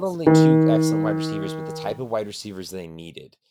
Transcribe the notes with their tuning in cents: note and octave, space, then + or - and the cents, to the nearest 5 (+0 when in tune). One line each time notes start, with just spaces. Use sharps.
D#3 +35